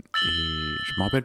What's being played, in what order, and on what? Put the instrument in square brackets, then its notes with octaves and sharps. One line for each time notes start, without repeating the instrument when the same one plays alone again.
[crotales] E6 A6 F#7 G7